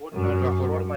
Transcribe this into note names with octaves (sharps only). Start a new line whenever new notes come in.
F#2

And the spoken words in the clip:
nueva forma,